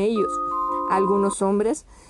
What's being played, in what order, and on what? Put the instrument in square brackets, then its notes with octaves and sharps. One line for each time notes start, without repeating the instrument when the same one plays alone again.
[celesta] D4 F4 C5 D#6
D#6
C6
D4 F4 C5 B5
C6
C6
B5